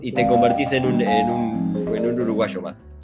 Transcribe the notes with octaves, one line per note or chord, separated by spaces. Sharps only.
D#3 G#3 C4 D5 F5
D5 F5
D#5 G5
D#5 G5
D#3 G3 A#3 D4 D#5 G5
F5 G#5
D#5 G5
F3 C4
G#4 C5
D#5
A#4 D5
G3 C4 C5 D#5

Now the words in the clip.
Y te convertís en un, en, un, en un uruguayo más.